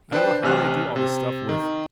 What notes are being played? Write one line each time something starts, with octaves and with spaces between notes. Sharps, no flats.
D4 B4 C5 G5
A1 C3 F6 F#6
C3
D#3